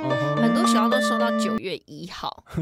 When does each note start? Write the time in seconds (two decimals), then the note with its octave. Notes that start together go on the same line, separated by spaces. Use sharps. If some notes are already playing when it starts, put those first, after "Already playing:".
Already playing: D#4
0.10 D5
0.37 A#3 D5
0.64 D6
0.92 A3 D5
1.20 D5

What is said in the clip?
嗯很多学校都收到九月一号，